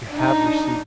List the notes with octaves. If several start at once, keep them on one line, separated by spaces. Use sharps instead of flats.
D4 D#4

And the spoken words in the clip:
you have received